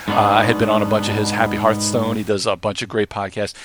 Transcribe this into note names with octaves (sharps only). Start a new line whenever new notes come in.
G#2 B2 B3 D4 D#4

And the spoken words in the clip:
Uh, I had been on a bunch of his Happy Hearthstone. He does a bunch of great podcasts.